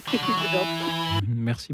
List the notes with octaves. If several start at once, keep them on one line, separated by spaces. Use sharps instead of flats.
D3
F#3
E3